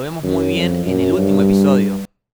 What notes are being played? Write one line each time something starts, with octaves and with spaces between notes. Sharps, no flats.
F#2
F2
F#2
G2